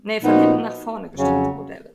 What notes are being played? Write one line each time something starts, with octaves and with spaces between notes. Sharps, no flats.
A#2 F3 B3 D#4 F#4
F2 C#3 F#3 C#4